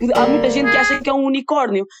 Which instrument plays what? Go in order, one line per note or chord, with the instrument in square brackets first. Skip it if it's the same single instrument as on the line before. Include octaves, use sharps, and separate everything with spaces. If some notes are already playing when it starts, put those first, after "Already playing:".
[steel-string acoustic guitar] D3 G3 A#3
[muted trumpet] G#4